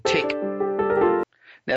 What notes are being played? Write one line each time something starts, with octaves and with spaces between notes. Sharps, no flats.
G4 A4 C5
D4
G3
G4
G3 A4
A#4
F4 G4 A4